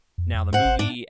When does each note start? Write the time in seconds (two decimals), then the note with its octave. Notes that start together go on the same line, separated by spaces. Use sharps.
0.18 F2
0.35 F2
0.53 G#2 C5 F#5
0.65 G#1
0.79 G#2 D4